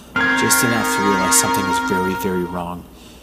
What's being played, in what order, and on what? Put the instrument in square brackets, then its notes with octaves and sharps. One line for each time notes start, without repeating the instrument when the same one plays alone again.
[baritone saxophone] D#3 [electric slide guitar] C4 [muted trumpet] A#4 [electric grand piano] F6 G#6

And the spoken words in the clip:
Just enough to realize something was very, very wrong.